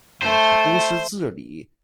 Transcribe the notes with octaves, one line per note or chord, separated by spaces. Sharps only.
A3 C5